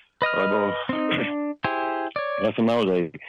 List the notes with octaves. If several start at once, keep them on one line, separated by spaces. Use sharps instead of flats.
B4 D#5 D#6 F6
C4 D#4
D4
E4 G4 G#4 C5 G#5
C#5 D5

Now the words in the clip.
Lebo ja som naozaj,